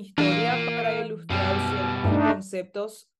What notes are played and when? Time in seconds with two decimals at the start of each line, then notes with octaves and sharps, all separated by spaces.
0.18 E3 A#3 D4 F4
1.30 F#2 B2 G3
2.05 G2 A3 D4 D#4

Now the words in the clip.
historia para ilustrar ciertos conceptos